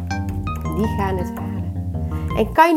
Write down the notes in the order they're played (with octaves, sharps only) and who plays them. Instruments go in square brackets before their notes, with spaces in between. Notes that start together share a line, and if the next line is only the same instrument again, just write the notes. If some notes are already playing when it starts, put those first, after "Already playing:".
Already playing: [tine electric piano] F2
G2 G5
G1
D#2 D#6
D#2 C6
G2 A#5
G3
A#3
G2
F2
F2
D#2
D#3
A#1 C6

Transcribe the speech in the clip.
die gaan het halen. En kan